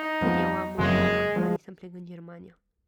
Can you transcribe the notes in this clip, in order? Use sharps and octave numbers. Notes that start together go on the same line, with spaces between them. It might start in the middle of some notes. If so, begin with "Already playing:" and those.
Already playing: D#4
F2 F3 B3
F#1 F2 C#3 F#3 G#3
F3 G#3